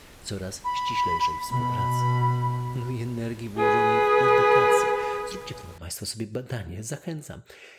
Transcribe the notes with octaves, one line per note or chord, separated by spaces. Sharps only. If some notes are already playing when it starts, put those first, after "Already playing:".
B5
B2 B5
G#4 B4